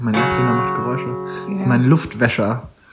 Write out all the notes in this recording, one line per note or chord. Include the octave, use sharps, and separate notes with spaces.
C#3 F#3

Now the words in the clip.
Mein Aircleaner macht Geräusche. Das ist Ja. mein Luftwäscher,